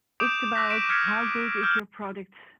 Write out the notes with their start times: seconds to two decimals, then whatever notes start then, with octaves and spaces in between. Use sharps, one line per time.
0.20 D6 D#6 G6 D7 E7 F7
0.55 C#6 D6 E6 F#6 A#6 B6
0.70 C#6 F#6 B6 D7 E7
0.89 F6 G#6 B6 C#7
1.63 E6 F6 G6